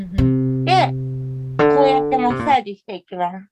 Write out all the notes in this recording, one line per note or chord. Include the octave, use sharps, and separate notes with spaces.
C3
D3
C3
A#2